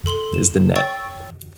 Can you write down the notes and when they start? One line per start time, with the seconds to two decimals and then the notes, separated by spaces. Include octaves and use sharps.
0.06 A4 C6 F#7 G7
0.34 E7
0.76 C#5 G5 C#6 E6 A6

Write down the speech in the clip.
is the net.